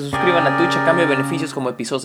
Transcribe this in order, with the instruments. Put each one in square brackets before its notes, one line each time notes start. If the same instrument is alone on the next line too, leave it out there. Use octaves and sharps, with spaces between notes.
[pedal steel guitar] C#3 G#4 G5 [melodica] G4 A#4 D5